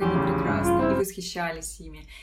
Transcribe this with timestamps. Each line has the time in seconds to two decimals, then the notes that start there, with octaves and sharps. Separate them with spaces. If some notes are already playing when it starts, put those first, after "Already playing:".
Already playing: F1 E2 F#3 G4
0.15 C#3
0.47 G2
0.63 F4
0.79 C4 E4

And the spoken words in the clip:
они прекрасны, и восхищались ими,